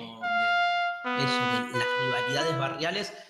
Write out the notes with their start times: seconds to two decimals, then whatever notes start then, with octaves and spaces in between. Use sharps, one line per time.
0.23 F5
1.05 B3
1.75 B4
2.40 E4